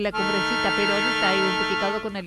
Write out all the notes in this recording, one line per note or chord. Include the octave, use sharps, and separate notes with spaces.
D#3 A3 F6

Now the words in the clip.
la cumbrecita peronista, identificado con el